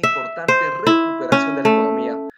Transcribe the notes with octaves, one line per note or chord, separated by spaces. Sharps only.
E5
C5
E4
C#4
A3